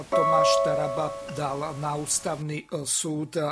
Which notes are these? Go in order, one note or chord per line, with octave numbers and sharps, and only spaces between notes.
C#5 E5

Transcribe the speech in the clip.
Tomáš Taraba dal na ústavný e, súd,